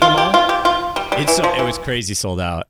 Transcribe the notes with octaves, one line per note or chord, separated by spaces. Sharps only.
F4
G4
F4
G4
F4
G3
G3
E3
F3
E3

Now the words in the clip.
Come on. It's so it was crazy sold out.